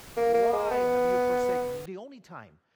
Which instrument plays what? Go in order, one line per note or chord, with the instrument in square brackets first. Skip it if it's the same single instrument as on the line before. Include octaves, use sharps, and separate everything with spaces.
[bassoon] A#3
A#3
G#3
B3